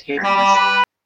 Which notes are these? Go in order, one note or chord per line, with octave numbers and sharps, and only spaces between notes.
G3
G3
B4